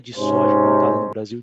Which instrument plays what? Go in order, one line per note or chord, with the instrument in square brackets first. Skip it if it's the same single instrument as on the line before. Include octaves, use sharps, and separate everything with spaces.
[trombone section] G#2 C3 C#4 C5